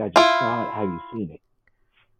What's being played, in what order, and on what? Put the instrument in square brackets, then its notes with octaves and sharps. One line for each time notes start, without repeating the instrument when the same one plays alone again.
[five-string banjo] E4 F4